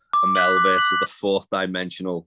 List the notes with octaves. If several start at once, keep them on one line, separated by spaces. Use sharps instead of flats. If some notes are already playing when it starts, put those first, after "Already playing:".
D6
F#6 B6 F#7
D6
F#6 B6 F#7